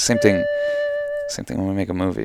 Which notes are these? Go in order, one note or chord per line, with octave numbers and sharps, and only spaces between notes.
D5